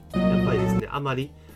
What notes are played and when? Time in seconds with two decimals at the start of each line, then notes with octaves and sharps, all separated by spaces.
0.14 C2 A#2 F#3 D#5
0.58 A4